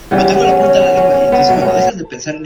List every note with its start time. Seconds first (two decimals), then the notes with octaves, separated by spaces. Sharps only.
0.11 C#3 E3 G3 B3
0.29 B3
0.46 C#4
0.63 C#4
0.80 B3
0.97 C#4
1.14 C#4
1.32 B3
1.49 B2 F#3 A3
1.62 B3 C#4